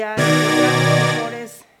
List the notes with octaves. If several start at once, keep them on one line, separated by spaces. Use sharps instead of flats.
B2 D#3 D5 G#6 A#6